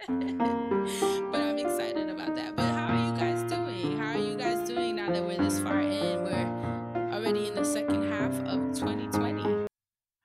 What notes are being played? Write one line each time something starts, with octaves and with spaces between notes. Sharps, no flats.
F2
A#3
G3
G4
D4
F4
D#4
D#4
A#2
A#2
F4
F4
D3
G#3
F4
F4
F3
G2
D4
F3
A#2
A#2
F4
G#3
D4
G2
C3
F2
G#2
G#2
G#3